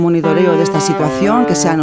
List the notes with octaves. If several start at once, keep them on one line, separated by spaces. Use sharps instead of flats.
G3
G3
C3
D3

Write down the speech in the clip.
monitoreo de esta situación que sean